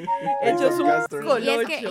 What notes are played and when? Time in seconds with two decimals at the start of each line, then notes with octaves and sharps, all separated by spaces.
0.06 C#5 A#5
0.25 G#5
0.44 F4 F5
0.65 D#5
0.83 A#4 F5